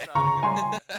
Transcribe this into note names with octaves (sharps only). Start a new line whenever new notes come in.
C#3 A#5 C#6
G3 G#5 C6